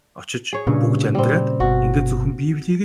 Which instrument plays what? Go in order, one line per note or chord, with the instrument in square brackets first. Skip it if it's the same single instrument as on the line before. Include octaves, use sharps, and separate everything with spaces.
[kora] G#4 C#5
[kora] G2 [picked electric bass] A#2 C#3
[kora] G3 C4
[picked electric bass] G1 B2 [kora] F#4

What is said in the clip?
очиж бүгж амьдраад ингээд зөвхөн Библийг